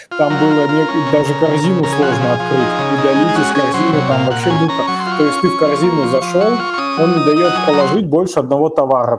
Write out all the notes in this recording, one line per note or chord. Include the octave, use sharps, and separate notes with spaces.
F4
F#3 A#4
F4
F4
C#4
C#3
C#3
C#3
C#3
C#3 A#4
G#4
F3 F#4
G#4
F3
F3
D#4
C#3
D#4
G#3
G#4
C#4 F#4
C#4 G#4
F#3 C5
C3 C#5
A#2 F5
A#2 F#5
F#5
C#4 G#5
C#4 A#5
F#3 C#6
C6
F4 C#6
C#4
C#4
F3
A#3
F3
F3
F#3 C#6
F4
C#6
C#4 D#6
F#3
D#4
D#4
F#5
F#3 G#5
F#3 A#5
C6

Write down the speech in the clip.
там было не, даже корзину сложно открыть. Удалить из корзины там вообще мука. То есть ты в корзину зашел, он не дает положить больше одного товара.